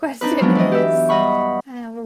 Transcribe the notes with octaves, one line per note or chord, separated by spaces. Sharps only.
C4 D4 D#4 B4
F3 F#3 G#3 B3 D4
E3 D#5
G4 E5
G2 D#5 F#5 B5 C#6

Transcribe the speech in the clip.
question is, um,